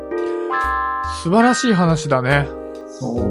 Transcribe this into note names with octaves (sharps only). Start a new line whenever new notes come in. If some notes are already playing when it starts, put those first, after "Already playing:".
F4 A4
G5 C6 D6 E6 G#6 A6
D#6 F#6 G6 A#6
A#4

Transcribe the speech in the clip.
素晴らしい話だね。そう。